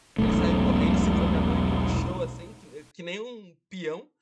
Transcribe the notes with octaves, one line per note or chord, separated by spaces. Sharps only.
E1 B1 A3